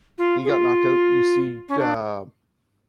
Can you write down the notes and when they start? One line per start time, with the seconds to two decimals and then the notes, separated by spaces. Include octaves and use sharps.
0.18 F4
0.44 G#4
0.49 F4
1.68 C#4
1.79 D4